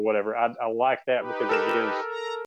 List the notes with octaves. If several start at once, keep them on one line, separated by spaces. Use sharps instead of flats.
D#4 G4 B4
A4 A#4 E7
A#5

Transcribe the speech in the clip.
whatever. I, I like that because it gives